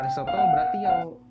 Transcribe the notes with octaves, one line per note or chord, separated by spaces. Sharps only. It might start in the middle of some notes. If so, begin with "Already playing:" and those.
Already playing: G5
F5
F#5
F#5
F5